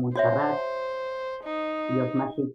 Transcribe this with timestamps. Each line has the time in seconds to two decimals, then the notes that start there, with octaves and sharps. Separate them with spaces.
0.16 F#4 C5 C#5 E5
1.44 D#4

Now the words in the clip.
Montserrat, lloc màgic